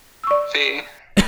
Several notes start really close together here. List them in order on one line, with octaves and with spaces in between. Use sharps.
E6 C#6 D5